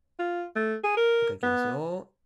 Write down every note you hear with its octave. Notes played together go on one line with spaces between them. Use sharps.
F4
A3
G#4
A#4
B3